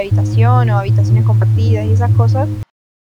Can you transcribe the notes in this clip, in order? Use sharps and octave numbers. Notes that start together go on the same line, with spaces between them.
G#2
A2
A#2
A2
G#2
A#2
A2
G2
G#2
G2
A2
G#2